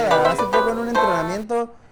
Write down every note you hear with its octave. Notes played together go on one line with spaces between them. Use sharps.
E3 G3 B3 B4 D5
C5 E5
B4 D5
C3 F#3 B3 G4 B4
B2 A3 A4 C5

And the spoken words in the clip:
Sí, sí, sí. Hace poco en un entrenamiento